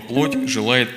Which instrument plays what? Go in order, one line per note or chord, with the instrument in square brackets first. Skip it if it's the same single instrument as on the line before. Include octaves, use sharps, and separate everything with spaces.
[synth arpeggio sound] C#4
C#5
C4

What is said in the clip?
плоть желает